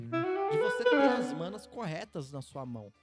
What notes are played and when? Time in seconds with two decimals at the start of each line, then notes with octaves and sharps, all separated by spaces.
0.13 E4
0.23 F#4
0.36 G4
0.49 A4
0.61 B4
0.86 B4
0.93 D4
0.98 C#4
1.08 B3